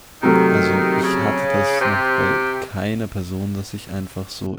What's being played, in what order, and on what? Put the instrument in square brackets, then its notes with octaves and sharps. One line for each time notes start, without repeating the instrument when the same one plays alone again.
[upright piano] C3 F#3 A3 [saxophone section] D#3
[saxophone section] C#3
C3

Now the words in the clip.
also ich hatte das noch bei keiner Person, dass ich einfach so